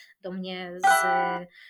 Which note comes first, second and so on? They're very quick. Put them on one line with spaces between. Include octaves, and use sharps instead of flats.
G4 F#5 E4